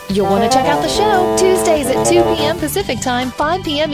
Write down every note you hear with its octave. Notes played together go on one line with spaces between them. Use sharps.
G3
A#3
C4
E3
D3
C3
A2
G2
A2
A#2
A#2
A2
A2